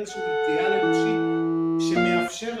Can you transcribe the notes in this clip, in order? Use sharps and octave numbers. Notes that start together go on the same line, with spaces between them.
A4 F#5
E3
A#2 F5